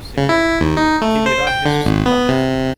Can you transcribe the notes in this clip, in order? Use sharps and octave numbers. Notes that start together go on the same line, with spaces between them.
C#3
E4
D#2
D#4
A3
C5
G5
D3
G#1
B3
C3